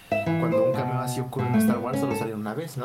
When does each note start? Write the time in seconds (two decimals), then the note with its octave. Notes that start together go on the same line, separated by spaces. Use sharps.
0.12 E5
0.26 E3
0.52 C5
0.74 B2
1.39 B2
1.54 A3
1.68 B3
1.93 C#4
2.11 A4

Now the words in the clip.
cuando un cameo así ocurre en Star Wars, solo sale una vez, ¿no?